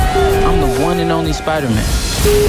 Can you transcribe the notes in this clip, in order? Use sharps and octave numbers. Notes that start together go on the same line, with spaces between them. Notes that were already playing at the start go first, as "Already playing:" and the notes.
G4
G#4